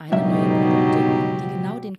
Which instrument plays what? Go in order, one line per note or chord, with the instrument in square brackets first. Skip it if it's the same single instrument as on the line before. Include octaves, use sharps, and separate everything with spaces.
[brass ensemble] G1 D#4 [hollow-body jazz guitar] C#2 F#2 E5 [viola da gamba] B2 F#3 G4